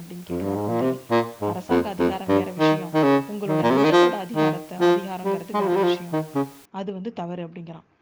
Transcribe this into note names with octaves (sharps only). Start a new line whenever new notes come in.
F2
G2
G#2
A#2
C3
A#2
G#2
F2
F2
G2
D#3
D#3
C#3
D#3
A#2
C3
C#3
D#3
F3
D#3
F3
G3
G#3
G3
F3
G3
F3
D#3
C#3